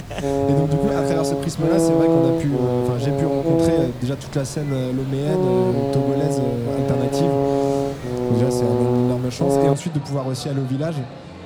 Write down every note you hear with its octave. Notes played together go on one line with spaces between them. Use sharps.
C#3
C#3
E3
B2
C#3
E3
F#3
C#3
C#3
C#3
B2
C#3